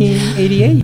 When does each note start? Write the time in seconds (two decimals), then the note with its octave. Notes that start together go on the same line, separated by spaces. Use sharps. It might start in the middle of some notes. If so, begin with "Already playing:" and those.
Already playing: C#3
0.58 B2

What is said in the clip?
1988.